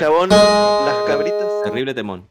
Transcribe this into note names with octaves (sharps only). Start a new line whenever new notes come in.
G#3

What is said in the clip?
chabón, la las cabritas... Terrible temón.